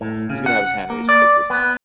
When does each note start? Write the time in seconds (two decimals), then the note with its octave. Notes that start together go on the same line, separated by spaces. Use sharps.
0.01 A2
0.30 C#3
0.46 F#5
0.90 A#3
1.09 D5
1.50 B3